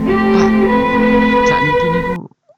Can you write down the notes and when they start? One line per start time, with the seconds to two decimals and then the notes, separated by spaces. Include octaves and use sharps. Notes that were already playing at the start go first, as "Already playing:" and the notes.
Already playing: F3 A3 C4
0.09 G4
0.69 B4